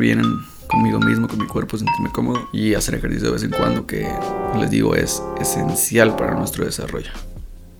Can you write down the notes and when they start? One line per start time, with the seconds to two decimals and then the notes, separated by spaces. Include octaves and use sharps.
0.24 D#6
0.71 A5
1.02 F6
1.40 C#6
1.87 A#5
2.35 C#6
3.53 C4 A4
4.02 A#1 E2 B2 F#3 G3 G4
5.00 C#3 F3 G#3 F4 G4
5.98 E2 A2 C3 F3 C#4 D4